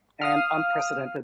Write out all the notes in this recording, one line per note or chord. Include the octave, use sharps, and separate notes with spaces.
F5 D#6 F6